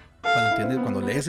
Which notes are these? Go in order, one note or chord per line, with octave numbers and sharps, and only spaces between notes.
A4 F5
E4
C4
B3
B3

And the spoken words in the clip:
cuando entiendes, cuando lees